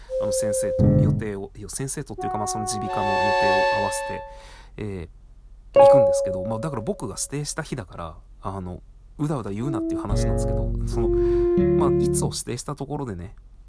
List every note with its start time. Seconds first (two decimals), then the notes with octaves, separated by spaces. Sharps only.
0.10 C5
0.79 F#1 G#2 B2 D3 D#3
2.18 F#4
2.91 C#5 A5
5.76 C#5 G#5
9.62 E4
10.10 F#1 A#2 C#3
10.94 F4
11.57 D2 F#3